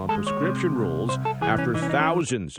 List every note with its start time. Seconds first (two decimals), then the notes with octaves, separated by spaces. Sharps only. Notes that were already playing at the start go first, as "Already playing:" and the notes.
Already playing: D#2
0.09 G#3 A4
0.27 C#5
0.42 C3
0.76 C2
1.09 C2 C5
1.25 A4
1.41 E3 G#4
1.58 C#4
1.74 E3 D#4
1.82 C#4
1.90 D#4
2.00 C#4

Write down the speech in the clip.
on prescription rules after thousands